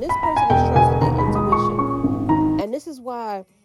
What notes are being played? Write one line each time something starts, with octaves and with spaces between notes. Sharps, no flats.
B5
A#5
G#5
E1 G5
B2 G#5
D#2 A#5
B5
G#3
D#6
A#2 C#6
C#4 C#6
G#1
D#3 A#5